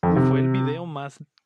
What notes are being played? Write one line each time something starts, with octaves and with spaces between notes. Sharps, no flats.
F2
D#3
C3